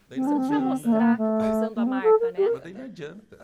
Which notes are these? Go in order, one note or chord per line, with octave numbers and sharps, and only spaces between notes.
C4
D4
C4
D4
C4
A#3
A3
A#3
A3
A#3
C4
A4
A#4
G4
A#4